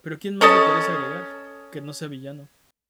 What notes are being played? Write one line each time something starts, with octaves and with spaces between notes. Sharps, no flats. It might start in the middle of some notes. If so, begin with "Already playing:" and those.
C#4 A4 D#5 A5